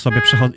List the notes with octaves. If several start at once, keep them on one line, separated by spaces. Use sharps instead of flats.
G#4